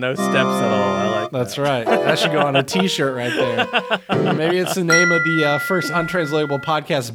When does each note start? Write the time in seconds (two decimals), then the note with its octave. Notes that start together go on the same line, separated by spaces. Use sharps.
0.18 C3 G3 F4 D#5 D6
1.86 E4 F#4 G#4 B4 D5
2.73 A#4
3.39 B4 C5
4.12 C3 D#3 F#3 G3 A3 C4
4.90 F6 B6